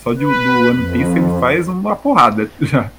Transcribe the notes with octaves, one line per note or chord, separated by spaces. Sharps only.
B4
F2